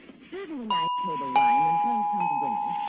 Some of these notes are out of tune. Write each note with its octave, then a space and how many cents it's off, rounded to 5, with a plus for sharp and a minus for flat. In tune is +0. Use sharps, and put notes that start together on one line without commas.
B5 +0
G#5 -5
A5 +20